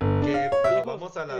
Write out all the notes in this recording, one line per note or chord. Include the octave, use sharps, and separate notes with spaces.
G1
D4
F5
C#5
E5